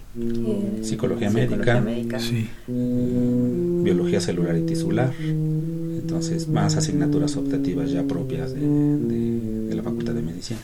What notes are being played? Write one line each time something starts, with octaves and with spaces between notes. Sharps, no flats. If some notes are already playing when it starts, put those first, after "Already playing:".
A#2
A2
A#2
B2
B2
F3
E3
D#3
E3
E3
D#3
D3
C#3
C#3
C3
D3
A#2
A2
A#2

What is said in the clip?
eh, Psicología psicología médica. médica. Sí. Eh, biología celular y tisular. Entonces, más asignaturas optativas ya propias de, de- de la Facultad de Medicina.